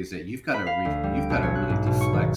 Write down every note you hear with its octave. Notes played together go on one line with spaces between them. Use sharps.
B5
F5
D2
G3
D7
B1
C#5
F#6
G#2
B2
C#6
D#3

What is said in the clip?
is that you've got to re, you've got to really deflect